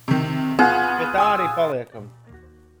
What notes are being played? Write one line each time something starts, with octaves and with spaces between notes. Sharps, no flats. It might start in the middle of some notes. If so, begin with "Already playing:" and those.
C3 D#3
B3 F4 G#4 F#5
G#5 D#6 E6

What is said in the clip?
Pie tā arī paliekam.